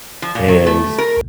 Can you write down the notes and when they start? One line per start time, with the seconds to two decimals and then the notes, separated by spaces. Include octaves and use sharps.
0.22 F3
0.35 A#2
0.48 F#3
0.66 A3
0.98 A#4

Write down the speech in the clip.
and